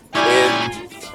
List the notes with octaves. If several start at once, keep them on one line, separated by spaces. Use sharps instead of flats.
A#2 G3 C#4 E4 G#5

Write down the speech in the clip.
eh,